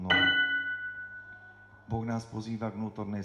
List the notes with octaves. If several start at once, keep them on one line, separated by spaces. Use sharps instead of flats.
F#6 B6 F#7